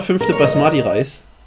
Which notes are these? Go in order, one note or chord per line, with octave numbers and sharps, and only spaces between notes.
A#4
C#5
D#5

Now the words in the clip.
fünfte Basmati-Reis